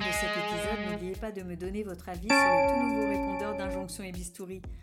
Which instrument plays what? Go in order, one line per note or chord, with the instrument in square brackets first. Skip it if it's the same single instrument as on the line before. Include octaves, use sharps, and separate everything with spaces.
[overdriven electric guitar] G#3
[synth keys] C#4 A5 D7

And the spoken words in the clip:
de cet épisode, n'oubliez pas de me donner votre avis sur le tout nouveau répondeur d'injonction et bistouri